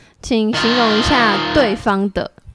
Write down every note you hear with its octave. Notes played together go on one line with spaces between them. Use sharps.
D#3 F4